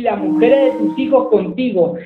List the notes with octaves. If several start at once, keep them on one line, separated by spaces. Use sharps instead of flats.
D#4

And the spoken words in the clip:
las mujeres de tus hijos contigo,